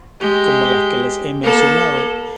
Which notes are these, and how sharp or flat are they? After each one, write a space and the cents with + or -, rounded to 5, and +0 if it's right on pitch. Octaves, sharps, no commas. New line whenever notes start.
G#3 +0 G4 +0
A#3 +35 A4 +0